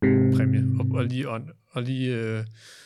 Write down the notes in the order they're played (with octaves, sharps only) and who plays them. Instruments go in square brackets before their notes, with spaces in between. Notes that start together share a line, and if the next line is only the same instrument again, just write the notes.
[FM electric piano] G#2 C3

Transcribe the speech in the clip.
præmie, og, og lige, on, og lige øh,